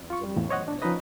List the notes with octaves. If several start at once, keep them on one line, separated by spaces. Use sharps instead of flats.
F4 C#6
G3
E2 A2
C5 C#5 D#5 F#5
D4
F3 C#4 D#4 B4 D#5